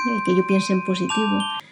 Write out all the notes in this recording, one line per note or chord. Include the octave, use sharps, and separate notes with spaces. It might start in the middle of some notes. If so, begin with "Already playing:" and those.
Already playing: C6 G6 D7
D#7
A5 D6 G6 F7
G7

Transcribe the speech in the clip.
que yo piense en positivo,